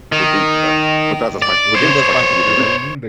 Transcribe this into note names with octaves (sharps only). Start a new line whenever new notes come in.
D#3
D5
C5 C#5